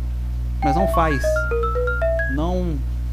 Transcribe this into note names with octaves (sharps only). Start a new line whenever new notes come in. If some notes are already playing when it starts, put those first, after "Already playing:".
G5
E5
C#6
G#6
D#5
F6
A#4
E6
B4
F6
E5
G#6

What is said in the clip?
mas não faz. Não